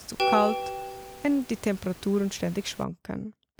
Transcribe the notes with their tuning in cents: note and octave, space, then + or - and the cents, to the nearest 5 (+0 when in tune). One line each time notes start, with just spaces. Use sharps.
G4 -40 B4 +0 G5 +0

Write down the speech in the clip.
zu kalt, wenn die Temperaturen ständig schwanken.